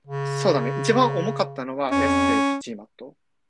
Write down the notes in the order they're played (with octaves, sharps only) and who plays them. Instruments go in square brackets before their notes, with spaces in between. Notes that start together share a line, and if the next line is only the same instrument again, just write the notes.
[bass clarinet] C#3
[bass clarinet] F2 [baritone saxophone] C#4